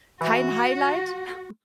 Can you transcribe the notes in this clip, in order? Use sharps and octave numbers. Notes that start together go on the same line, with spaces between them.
E3 F#4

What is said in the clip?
kein Highlight.